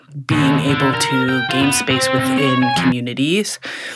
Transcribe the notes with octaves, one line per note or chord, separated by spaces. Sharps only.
D#2
D3
A#4
G5
F4
B3
C4
C3
C#5
G#5
F2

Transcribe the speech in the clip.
being able to gain space within communities